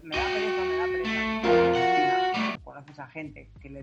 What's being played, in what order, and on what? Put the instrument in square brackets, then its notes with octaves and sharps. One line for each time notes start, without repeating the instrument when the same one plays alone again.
[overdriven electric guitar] F#4 G5 [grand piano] D#7
[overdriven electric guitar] A3
[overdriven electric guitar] F2 C4 [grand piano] F4 A#4
[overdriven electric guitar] F#4 F#5
G3 A3